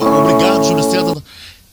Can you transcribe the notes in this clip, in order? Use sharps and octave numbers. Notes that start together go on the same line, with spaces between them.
A2 C#4